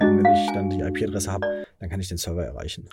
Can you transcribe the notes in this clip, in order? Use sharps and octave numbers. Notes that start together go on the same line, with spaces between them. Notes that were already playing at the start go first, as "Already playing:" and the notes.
G#3 D4 F#4 D#5
F5
G#5
D5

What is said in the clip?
Und wenn ich dann die IP-Adresse habe, dann kann ich den Server erreichen.